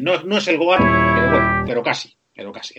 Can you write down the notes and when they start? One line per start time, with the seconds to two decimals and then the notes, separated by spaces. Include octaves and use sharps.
0.76 D#1 E4 C#5 D#7
1.29 G4